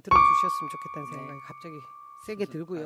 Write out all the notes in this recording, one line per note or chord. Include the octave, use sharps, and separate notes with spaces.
C#6 D6